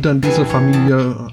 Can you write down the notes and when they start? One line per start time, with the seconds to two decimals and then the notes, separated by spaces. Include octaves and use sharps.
0.23 G2 E3 G#5
0.49 C#5
0.73 E2 A5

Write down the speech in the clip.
dann diese Familie